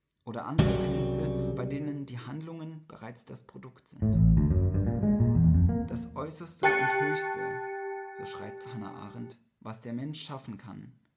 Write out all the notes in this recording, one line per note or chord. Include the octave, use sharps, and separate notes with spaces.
C2 C#3 F#3 G3
A2
A1
D2
F#2
G2
A#2
G#3
A#2
E2
F2
A#3
G4 G5 A5 F#6 A6 C#7